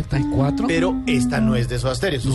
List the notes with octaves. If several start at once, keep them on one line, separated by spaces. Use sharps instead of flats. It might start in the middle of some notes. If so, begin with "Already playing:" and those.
D#4
D4
C4
C#4
C4
B3
A3